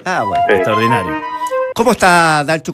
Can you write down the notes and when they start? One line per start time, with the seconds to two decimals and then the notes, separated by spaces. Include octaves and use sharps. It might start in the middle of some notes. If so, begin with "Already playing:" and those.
0.18 B5
0.31 F5
0.46 G#4
0.58 E5
0.71 C6
0.90 A#4
1.05 D#4
1.20 B5
1.39 B5
1.51 C5